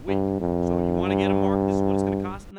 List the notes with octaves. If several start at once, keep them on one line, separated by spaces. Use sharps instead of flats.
G2
F2
G2